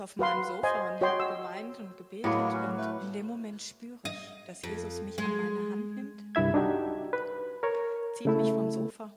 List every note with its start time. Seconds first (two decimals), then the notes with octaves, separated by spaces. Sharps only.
0.19 F#4 B4 F5 C6
0.63 C5 D#5 G#5 C6
1.01 F#4 C#5 D#5 G5 C6
1.20 E6
2.24 A2 F#3 G#3 A#3 B3
2.53 C#4 F#4
2.77 A3 B4
4.05 D#5
4.63 F2
5.18 G#3
6.35 C2 G2 E4 E5 G#6
6.54 D4 D#4 F#4 G4
7.13 B4
7.63 A#4 C#5
8.25 C#3 A3 E4